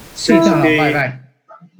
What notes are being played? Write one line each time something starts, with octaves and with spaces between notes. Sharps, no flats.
E4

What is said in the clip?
Sì, penso no, che, vai, vai.